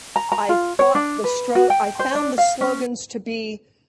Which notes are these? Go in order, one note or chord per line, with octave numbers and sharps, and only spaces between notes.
A#5
A#5
F4
C#5
D4
B4
F#4
G5
C5
D4
F5
C#4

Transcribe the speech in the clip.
I thought the stro- I found the slogans to be